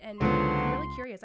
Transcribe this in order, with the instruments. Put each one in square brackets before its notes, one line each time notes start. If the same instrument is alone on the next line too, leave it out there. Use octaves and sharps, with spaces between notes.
[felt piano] C#2 [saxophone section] A2 F3 F#3 [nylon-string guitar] D3 B3 [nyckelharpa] C6